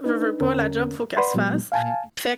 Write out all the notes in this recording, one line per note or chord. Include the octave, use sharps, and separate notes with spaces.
D4 D#4 B4
E2 D3 C#4 A#4
B4 D5 F#5 B5 C6
A#2 F#3 G#3 B3
F5 G#5 A5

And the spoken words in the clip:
je veux pas, la job, faut qu'elle se fasse. Mhm. Fait